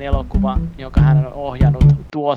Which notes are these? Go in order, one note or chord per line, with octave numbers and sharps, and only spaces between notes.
B3
G3
E3
D3
D3
D3